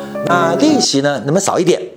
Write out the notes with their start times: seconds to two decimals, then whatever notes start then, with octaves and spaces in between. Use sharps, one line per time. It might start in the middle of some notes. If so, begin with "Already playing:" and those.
Already playing: C#2 C#5
0.15 D5
0.28 C#3 F#3
0.42 E5
0.68 A#2 F#5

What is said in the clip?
那利息呢，能不能少一点